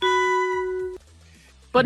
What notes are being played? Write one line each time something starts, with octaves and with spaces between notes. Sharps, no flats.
F#4 B5